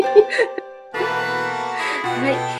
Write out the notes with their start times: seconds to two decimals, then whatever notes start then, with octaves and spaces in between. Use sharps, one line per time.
0.02 G4 C5 D5
0.94 B2 E3 A#3 F#4 A4 B4 A5
1.78 E4 G#4
2.04 B2 F4 F#5 G5
2.30 A4 G5